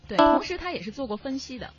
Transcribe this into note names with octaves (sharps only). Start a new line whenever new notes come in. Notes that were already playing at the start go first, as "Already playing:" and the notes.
D4 E4